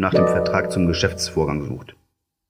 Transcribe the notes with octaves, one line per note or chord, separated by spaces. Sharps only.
F3 F#4 A4 B4 D5 D#5